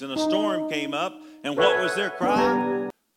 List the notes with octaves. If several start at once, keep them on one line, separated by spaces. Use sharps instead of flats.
D#4
A4 B4 C#5 E5 F#5 G#5
B3 D4
G3 B3 G#5 A#5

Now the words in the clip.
And a storm came up, and what was their cry?